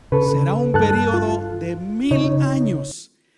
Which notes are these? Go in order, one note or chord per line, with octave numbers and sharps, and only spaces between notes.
C#3 A4 B4
G2 A4 A5 F#6
F4
C#3 D#4 C#5